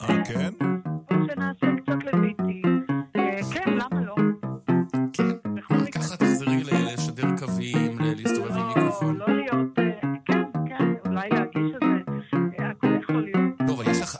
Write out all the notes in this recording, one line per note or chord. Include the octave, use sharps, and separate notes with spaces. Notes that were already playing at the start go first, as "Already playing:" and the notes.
F3 G#3 C#4 G#4
F#2
C#3 F#3
D#2
D#3 F#3
F#2
C#3 F#3 C4
C#3
F3 G#3
F#2
F3 C4
C#3
G#3 C#4 F#4
C2
A#2 G#3 C#4
F2
D#3 G#3
C2
C3 F3
C3
F#3 A#3
G#2
D#3 G#3 C#4
D#2
C#3 G#3 C4 F4
C3
F3 A#3 C#4 F4
D#2
C#3 F#3
F#2
D#3 A#3
D#3
A#3 F4
F#2
D#3 F#3 C#4 F4
D#3
G#3 C#4 G#4
C3
F3 A#3 F4
C#3
F#3 C4 F4 G#4
D#2
C#3 F3 A#3
F#2
D#3 A#3 D#4 F#4
D#3
F#3 C4 D#4
C#2
C#3 F3
C#2
C3 D#3 G#3 D#4
D#3
F#3 C4
C3
F3 A#3 C#4 F4